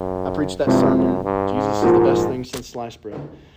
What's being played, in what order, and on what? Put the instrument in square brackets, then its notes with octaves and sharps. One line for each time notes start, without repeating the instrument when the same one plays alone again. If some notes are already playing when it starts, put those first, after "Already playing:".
Already playing: [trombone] F#2
[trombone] G2 [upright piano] C3 F3 G#3 C4 E4
[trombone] F#2
G2
G#2
[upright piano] A#2 F3 A#3 D#4 F#4